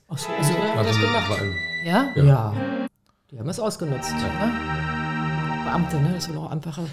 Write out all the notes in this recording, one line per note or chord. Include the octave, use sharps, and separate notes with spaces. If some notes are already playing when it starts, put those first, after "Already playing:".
E4 G#4 A4 B4
A#5 D6 D#6 F6 A6 A#6
E2 B6
G3 A#3 C4 C#4
D#2 G5 A#5 E6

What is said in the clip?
Ach so, Also- unsere haben das gemacht. weil- Ja? Ja. Die haben es ausgenutzt. ja. Ja. Gut, Auch Beamte, ne? Das wird auch einfacher.